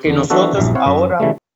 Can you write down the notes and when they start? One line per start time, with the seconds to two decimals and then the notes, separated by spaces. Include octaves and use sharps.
0.06 E2 D3
0.30 E3 F3 B3 D4 F#4 A4
0.56 A#1 E2 G2 E3 F#3
0.75 C4 E4 C#5 F5 F#5
0.87 F#2
1.20 C#3 E3 G3 A3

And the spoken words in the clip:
que nosotros ahora